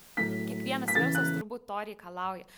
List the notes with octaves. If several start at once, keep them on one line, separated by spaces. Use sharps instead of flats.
A2 F#3 B6
B6
C#3 E3 A6
F#6